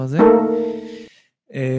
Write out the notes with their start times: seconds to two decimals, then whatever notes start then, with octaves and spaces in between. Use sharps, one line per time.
0.19 A3 A#3 D#4 A4 A#4